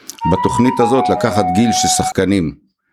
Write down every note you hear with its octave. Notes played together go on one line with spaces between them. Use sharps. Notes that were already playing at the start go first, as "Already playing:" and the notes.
A#5
B5
B5
A#5
G#5
F#5
D#5
F#5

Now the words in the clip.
בתוכנית הזאת לקחת גיל של שחקנים